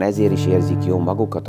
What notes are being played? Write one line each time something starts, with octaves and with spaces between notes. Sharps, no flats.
G#2 D3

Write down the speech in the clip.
ezért is érzik jó magukat